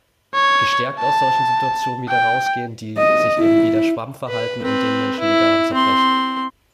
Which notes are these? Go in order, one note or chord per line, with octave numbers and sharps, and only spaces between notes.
C#5
A5
G5
D#5
E4
B4
C4 B4
E4
C4 C6